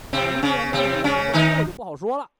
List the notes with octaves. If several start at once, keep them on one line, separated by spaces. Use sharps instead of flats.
C3 C4
C#3 C#4
C3 C4
C#3 C#4
D#3 D#4